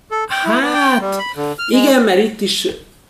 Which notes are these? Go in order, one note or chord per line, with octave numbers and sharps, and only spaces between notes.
A4
G5
E4
B3
G5
G3
B5
D3
F6
G#3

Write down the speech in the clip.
Hát, igen, mert itt is